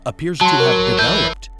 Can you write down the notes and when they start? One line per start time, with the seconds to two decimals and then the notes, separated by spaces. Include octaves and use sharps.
0.41 F#3 A5 C6
0.60 A#4
0.73 G7
0.99 B4 E5 A5 G6